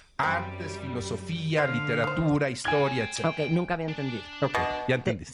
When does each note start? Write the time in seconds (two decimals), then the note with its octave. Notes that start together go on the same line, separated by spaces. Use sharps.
0.23 F#2 G3 C4
1.58 D3 C5 F5
2.04 D#3 C5
2.65 G5 G#5 C6 G#6
3.89 D4
4.55 B2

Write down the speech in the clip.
artes, filosofía, literatura, historia, etc. ok, nunca había entendido. Ok, ya Te- entendiste.